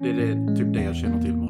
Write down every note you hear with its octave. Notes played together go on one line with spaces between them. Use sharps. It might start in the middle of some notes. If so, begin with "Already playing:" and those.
Already playing: E3 C#4
A2
G#3
E2
A#3